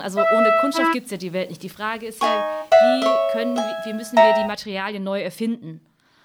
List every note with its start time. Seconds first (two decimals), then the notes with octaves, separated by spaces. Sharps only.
0.17 E5
0.74 E4
2.21 D#4 F4 G#5 C#6
2.72 D5 E5 F#5
3.02 C#5 E5
3.56 E5 G#5
4.17 E5 G5 A#5